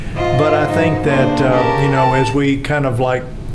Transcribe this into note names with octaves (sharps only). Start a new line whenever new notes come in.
G#2 F4 D#5
F#2 D#4
C#3 A#3 D4 C5
C#4 G4 A#4 A5
A5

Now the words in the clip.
But I think that, uh, you know, as we kind of like